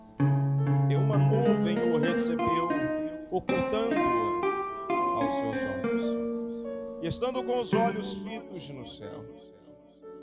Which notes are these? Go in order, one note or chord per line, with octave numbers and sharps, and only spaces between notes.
C#3
C#3
C#3
G3
G#3
A#3
C4
A#3
F4
D#4
C4
D#4
F4
G4
F4
C#4
C4
A#3
G3